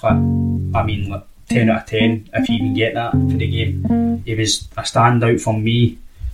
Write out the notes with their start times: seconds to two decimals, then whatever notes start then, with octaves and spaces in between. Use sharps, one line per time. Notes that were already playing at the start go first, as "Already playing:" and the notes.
0.09 F#2 C#3 A#3
1.51 A#3
1.62 A3
2.00 A#3
2.38 C4
2.49 A#3
2.60 C4
3.13 F#2 C#3 C4
3.85 A3
3.90 A#3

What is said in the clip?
Like, I mean, like ten out of ten if you can get that for the game. He was a standout for me.